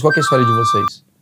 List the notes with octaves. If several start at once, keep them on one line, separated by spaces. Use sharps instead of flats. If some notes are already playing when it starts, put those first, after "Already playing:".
G6
E6
D6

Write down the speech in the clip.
Qual é a história de vocês?